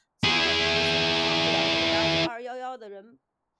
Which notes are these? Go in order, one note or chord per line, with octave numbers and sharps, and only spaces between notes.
E4 G#4